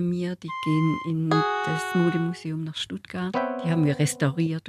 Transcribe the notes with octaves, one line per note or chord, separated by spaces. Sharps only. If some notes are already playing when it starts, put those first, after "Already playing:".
C6
F#4 G#4
B3 C4 B4 C#5 E5 G5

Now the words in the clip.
mir, die gehen in das Modemuseum nach Stuttgart. Die haben wir restauriert